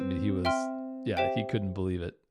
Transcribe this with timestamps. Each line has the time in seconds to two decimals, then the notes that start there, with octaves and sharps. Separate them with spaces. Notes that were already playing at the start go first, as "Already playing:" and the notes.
Already playing: C4 B4
0.45 E5 G5 C6 F6
1.17 G4 C5 E5 G5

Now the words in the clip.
I mean, he was yeah he couldn't believe it.